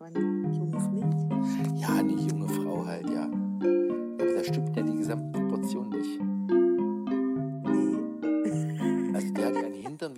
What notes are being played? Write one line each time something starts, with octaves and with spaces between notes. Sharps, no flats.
G3 D4 F4 G#4
D#3
G3 A#3
D#3
G#3 C4
D#3
G#3 C4 D#4 A#4
D#3
G#3 D4 G4
F3
A#3 D4
G3
D4 F4 C5
A#3
F4 G#4 C5
D#3
A#3 D#4
D3
G3 C4 G4
G#3
D4 G#4
G3
C4 F4
G#3
C4 G4
D3
G#3 C4 D#4 G4
A#3
D#4 A#4 D5
D#3
G#3 C4 F4
G3
D4 G4 C5